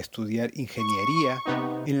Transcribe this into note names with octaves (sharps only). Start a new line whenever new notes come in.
C#6
C3 B3 D#4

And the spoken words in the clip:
estudiar ingeniería en